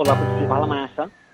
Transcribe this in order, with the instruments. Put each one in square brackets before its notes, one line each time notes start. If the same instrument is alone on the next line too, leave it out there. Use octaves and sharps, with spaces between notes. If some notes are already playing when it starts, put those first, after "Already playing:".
[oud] G2 B2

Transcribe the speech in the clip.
o la principal amenaça